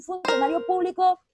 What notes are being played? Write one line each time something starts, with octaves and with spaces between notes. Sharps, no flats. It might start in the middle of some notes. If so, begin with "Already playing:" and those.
A#4 C5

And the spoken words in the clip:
funcionario público